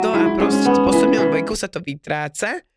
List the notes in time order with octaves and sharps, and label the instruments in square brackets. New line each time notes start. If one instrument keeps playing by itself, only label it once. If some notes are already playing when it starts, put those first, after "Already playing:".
Already playing: [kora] F#3
[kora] G#2 [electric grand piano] E4
[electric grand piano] E4
[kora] G#2 [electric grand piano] C#4
[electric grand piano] C#4
[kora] B3
E3
E3